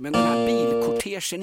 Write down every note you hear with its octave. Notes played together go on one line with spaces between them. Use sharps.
A#2 A#3